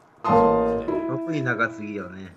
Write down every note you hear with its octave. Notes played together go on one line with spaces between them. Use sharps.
A1 A#3 F5 A5 C6 D#6
E4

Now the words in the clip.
そうですね。特に中継ぎよね。